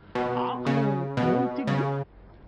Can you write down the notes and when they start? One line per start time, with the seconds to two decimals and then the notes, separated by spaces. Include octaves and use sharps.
0.15 B2
0.66 C#3
1.17 B2
1.67 C#3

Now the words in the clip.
عقل منتج